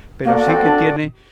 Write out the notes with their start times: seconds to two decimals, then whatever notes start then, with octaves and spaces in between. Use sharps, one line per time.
0.24 A#3 F#4 A4 D5 F#5
0.46 C4
0.65 D4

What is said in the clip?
pero sí que tiene